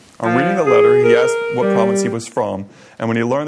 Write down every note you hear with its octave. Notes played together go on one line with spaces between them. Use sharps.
F3
G#4
A#4
G3